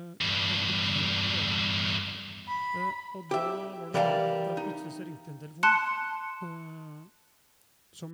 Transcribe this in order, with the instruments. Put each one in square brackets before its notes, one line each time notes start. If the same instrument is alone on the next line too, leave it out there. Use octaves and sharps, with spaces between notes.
[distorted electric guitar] E2 G2
[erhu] B5
[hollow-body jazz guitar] G4 E5
E3 G3 A#4 F5 G5 A5
D#4
[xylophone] A5 C6 F#6 C#7